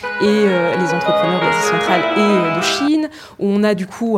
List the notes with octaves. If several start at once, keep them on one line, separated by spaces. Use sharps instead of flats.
G#3 B4
C#3 C#5
C#3 A#4
C#4 B4
B4
G#3
D#5
C#3
C#5
G#3 A#4
A#2 G#4
A#2 E4
B3 E4
D#4
G#3
E4
A#2
G4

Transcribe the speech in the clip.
et euh, les entrepreneurs d'Asie centrale et euh, de Chine, où on a du coup